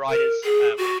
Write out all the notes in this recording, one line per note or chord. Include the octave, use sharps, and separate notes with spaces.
A#4
G#4
F#4